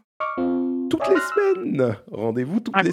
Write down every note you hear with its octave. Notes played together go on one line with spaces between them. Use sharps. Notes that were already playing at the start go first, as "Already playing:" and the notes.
D#5 C#6 D6 F6
C4 F4
C#5 D5 E5 G#5 D#6
C6 F6 F#6 A#6
E6